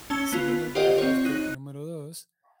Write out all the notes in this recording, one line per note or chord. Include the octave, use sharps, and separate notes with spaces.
C#4 A5 E6 G7
B3 F4
B3
F4 G4 C5 D5 D#5 F#5
C4 C#5
D#4 F#6